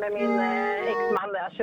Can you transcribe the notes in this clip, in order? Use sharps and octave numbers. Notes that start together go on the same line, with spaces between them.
A#3 G#4
G#3 F#4 A#4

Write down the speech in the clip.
med min eh, exman där så.